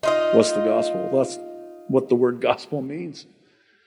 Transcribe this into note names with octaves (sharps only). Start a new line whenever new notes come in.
D#4 F4 D#5